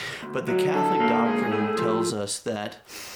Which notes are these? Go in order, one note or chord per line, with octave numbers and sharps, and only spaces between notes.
D2
F#3
D3 A4
A#3
G#2 G#4
A3
F3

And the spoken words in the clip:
but the Catholic doctrine tells us that